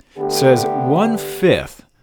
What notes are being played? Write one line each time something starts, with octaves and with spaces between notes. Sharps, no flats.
D3 A3 B3 G4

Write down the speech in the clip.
says one fifth